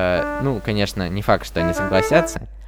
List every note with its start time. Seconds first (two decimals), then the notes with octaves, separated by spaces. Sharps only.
0.16 D4
1.58 E4
1.76 D4
1.93 A4
2.11 E4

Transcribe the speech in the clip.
ну, конечно, не факт, что они согласятся,